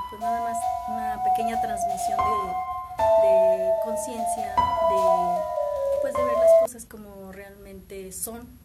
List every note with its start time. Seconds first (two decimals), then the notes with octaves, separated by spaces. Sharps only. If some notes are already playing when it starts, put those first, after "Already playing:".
Already playing: B5
0.21 F5
0.61 F#5
1.40 F5
1.52 F#5
1.63 F5
1.89 F#5
1.98 F5
2.07 F#5
2.19 C6
2.99 E5 A5
3.78 D#5
4.18 F5
4.37 F#5
4.57 F5 B5
4.77 E5
4.97 E5
5.07 F#5
5.17 F5
5.36 D#5
5.56 D5
5.76 C#5
5.96 D5
6.15 D5 C6
6.35 E5